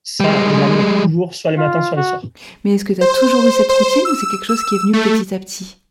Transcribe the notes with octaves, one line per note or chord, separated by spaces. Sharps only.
G3 G#3
F4
F#4
C5
C5
E6
E6
A3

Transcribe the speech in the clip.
Ça, je la mets toujours, soit les matins, soit les soirs. Mais est-ce que tu as toujours eu cette routine ou c'est quelque chose qui est venu petit à petit?